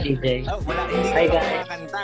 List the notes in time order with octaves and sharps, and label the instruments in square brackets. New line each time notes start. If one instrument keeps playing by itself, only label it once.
[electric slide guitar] F#4 B4 C5 [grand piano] D6
[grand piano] B3 [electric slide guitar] A4 D#5 G5
[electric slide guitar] A#4 C#5
C5 D5 F5